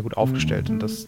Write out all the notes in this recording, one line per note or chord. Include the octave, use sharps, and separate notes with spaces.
C3
D#2
F1
A3